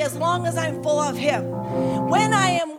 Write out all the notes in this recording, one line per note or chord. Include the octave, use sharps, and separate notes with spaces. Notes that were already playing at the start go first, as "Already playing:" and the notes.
Already playing: A#2
F3 C4
A#2
F3 C4
A#2
F3 C4
A#2
F3 C4
C2
C3 F3 C4 F4
C2
C3 F3 C4 F4
C2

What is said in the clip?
as long as I'm full of Him. When I am